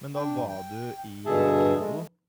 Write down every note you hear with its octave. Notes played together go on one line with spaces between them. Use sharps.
D4 G5
G5
G2 B2 D3 G#4 E5 A5
G#3 A3